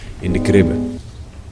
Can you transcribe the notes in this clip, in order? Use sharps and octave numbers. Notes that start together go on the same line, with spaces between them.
G#2 G3 G#3 B3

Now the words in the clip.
in de kribbe.